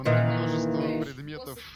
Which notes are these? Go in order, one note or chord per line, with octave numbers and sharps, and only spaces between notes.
A#2 D#3 E3